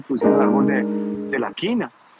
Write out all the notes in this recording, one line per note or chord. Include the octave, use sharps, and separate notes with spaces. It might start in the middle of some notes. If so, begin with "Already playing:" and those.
G#3 D4 D#4 G#4 A#4